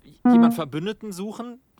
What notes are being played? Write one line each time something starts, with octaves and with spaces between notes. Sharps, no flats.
B3
A#3